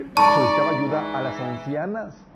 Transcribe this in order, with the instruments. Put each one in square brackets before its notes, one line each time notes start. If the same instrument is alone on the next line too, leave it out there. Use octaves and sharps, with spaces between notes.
[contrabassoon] G#2 [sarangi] D5 [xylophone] A5 [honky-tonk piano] A#5 C#6
[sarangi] E3